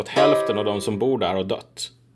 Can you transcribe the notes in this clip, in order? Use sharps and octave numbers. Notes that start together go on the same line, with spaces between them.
E4 G4 C5 C#5 D#5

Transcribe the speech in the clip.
att hälften av de som bor där har dött.